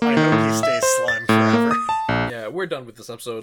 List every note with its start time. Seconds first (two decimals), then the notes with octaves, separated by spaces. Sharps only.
0.02 A#3
0.17 D#3
0.32 A2
0.63 E5
0.83 C5
1.08 A6
1.29 A2
1.53 A#3
1.71 D#6
1.89 A5
2.09 A#1